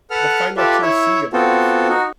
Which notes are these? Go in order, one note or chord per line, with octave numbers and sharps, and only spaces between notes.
A4 B4 F#5 F6
F4 G4 A4 B4 D5 E5
E4 C#5 E5
B3 C4 F4 F#4 A4
D#4 F#4